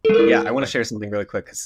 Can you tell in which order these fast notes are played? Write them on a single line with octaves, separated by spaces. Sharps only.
A4 G#3 A#4 E4